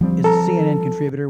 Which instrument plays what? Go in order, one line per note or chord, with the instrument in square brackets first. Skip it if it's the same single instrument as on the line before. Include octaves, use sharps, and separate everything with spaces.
[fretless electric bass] F3 G3 C4
[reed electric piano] A4 A#5